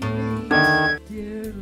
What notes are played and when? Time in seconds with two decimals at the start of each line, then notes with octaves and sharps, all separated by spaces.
0.02 A2
0.51 E2 D3 D#3 G#6